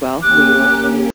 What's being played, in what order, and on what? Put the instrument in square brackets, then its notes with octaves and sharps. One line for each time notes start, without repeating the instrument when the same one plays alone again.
[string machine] A#3 C#4 G4 [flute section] D6 F#6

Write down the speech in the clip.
well, we are we've